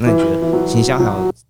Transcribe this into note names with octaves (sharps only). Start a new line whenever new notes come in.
E3
E3
F#3
F#3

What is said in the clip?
那你觉得行销还有